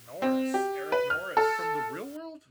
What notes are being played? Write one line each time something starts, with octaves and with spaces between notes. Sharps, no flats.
C4
G4
B4
F6
A4